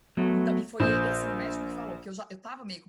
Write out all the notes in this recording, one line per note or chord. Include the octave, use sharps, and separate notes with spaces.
F#3 A3 B3
A#1 C5